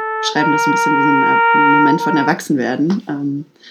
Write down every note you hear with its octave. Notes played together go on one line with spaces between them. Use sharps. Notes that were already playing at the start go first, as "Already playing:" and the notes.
Already playing: A4
A#4
A#4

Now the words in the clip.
schreiben das so ein bisschen wie so ein Moment von Erwachsenwerden.